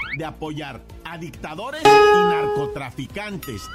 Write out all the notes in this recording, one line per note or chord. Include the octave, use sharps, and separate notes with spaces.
G#4